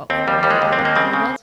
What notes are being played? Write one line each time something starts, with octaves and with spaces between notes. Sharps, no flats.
D#2 C4
D#2 G3
D#2 G3
G#3
D#2
C4
D#2
A#3
C#3 C4
C#3